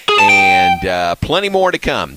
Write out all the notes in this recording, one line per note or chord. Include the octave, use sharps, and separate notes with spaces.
G#4
A5
G5